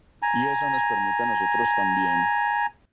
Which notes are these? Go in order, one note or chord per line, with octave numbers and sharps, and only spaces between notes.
G#5 A#5